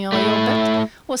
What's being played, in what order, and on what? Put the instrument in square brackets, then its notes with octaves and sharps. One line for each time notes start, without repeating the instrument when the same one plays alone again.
[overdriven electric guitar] A3 E4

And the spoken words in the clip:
göra jobbet och